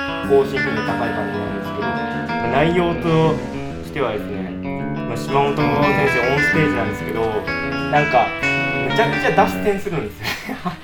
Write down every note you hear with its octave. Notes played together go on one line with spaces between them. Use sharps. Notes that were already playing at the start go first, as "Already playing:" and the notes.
Already playing: C#4
E3
G2
D2
D2 D4
C#4
D3
B3
G2 A#3
D3
G2
E3
G2
E3
D2 A#3
D3
D2
E2 A#3
E2
E2
E2
B2
B2
C#2
C#2
C#3
E2
E2
E2
F#2
F#2
F#2
C#3
D2
E3
D2
E3
D2
B2 A#3
C#2
G3
B2
E2 E4
E2 C#4
D3 D4
G2 B3
G2
D3
E2
E3
E3
E2 C#4
C#3
C#4
E2
D2 E4
E3
E3
C#3 F#4
E2
C#3
D2 A#4
D3
G4
D3
F#2
F#2